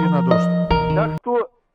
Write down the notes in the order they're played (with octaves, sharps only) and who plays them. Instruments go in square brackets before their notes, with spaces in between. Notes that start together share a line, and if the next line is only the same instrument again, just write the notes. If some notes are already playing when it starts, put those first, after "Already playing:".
Already playing: [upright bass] F3 [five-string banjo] A#4
[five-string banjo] D#5
[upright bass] E3 [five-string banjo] A#4
[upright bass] D#3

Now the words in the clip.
и на дождь. Так что